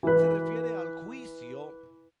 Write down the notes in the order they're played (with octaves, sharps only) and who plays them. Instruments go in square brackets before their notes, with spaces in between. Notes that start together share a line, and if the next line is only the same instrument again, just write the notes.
[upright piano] E3 B4